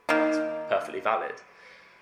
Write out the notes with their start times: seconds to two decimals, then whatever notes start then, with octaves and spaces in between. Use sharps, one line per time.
0.09 D#3 A#3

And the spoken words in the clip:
That's perfectly valid.